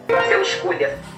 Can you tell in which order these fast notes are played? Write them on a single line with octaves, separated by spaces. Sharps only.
A#4 C5 F5 A#5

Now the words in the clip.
Se eu escolho